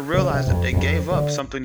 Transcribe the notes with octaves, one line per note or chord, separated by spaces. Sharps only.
C#3
C3
F2
F2
D3